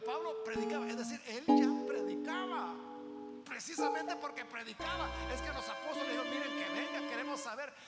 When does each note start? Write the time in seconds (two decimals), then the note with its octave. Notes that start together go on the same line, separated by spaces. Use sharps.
0.01 A4
0.55 A#3 G#4
1.48 B3 D4 G#4 B4 G#5
3.78 D4 A4 A#4 C5 G#5 A5
4.08 F5
4.80 B1 E4 C#5 G5 C6
5.95 D4 D5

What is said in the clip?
Pablo predicaba? Es decir, él ya predicaba. Precisamente porque predicaba. Es que los apóstoles dijeron, miren, que venga, queremos saber